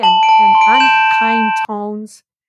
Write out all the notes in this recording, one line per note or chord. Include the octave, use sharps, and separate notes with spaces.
A5 F#7
D7
A5
C6
D7
F#7
G6 E7